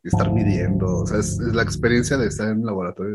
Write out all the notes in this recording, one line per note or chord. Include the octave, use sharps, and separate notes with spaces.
G1 D2 G#2 F3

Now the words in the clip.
Estar midiendo, o sea, es, la experiencia de estar en el laboratorio